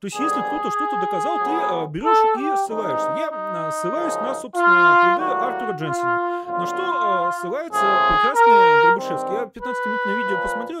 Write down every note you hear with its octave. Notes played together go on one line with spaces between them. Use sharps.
F2 D3 G3 B3 G#4
A2 F#3 B3
A4
G4
G2 D#3 G#3 C4 D#4
D#4
F#2 C#3 F3 G#3
F4
A2 E3 G3 A#3 F#4
F4
F2 D3 F#3 B3 F4
F#2 C#3 F3 A3 C4 G#4
A#4
G2 D#3 G3 C4
B4
A#2 F3 A#3